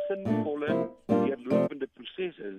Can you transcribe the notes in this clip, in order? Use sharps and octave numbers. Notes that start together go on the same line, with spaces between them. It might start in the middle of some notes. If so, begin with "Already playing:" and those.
Already playing: D5
A#2 A3 D4
C3 F3 A#3 E4
A#2 G3 A#3 D4 F4
C3 F3 A3 D5